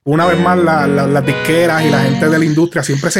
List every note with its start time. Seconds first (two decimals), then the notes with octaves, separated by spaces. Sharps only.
0.20 F#2 D#3 F#3 F#5
0.73 F#2 C#3 F#3 A#3
1.25 B2 G#3 B4
1.77 A#2 F#3 A#3 A#4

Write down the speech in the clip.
Una vez más, la- la- las disqueras y la gente de la industria siempre se